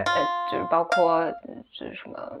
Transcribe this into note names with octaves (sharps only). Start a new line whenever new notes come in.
F4
F5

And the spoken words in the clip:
呃，就是包括嗯就是什么